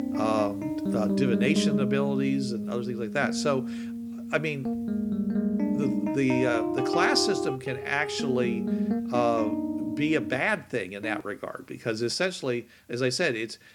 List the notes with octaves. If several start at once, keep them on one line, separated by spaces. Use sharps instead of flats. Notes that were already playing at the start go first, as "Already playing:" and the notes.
Already playing: A#3 C4 D4
D4
D4
D#4
G3
G3
G#3
G#3
A#3
A#3
G#3
G3
A#3
G#3
D4
D#4
D#4
D#4
F4
G4
G4
F4
G4
G#4
G#4
A#3
G3
G#3
A#3
D4
D#4
D#4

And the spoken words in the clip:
um, uh, divination abilities and other things like that. So, I mean, the the uh, the class system can actually uh, be a bad thing in that regard because essentially, as I said, it's